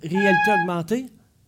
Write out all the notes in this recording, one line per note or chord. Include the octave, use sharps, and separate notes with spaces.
G#5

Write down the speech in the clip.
Réalité augmentée.